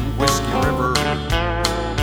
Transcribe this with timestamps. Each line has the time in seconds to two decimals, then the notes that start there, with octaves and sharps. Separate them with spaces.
0.20 C#3 C#4
0.51 G2 B3 C4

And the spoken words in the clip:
Whiskey River.